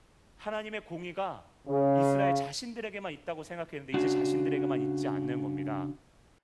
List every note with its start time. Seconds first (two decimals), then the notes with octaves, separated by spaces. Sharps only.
1.68 C#3
3.94 C#3 D4 F#4 F#5